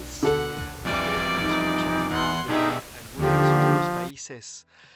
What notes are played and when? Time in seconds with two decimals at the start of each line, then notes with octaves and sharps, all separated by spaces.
0.23 D3 A4 F#5
0.85 F2 E3 G3 D5 D6
1.41 D#4
2.11 E2 F#5 C6
2.48 B2 D4 D#4 G4 G#4 E5
3.17 D#2 D3 F3 G4